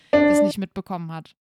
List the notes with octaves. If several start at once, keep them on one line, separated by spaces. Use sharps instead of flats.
D4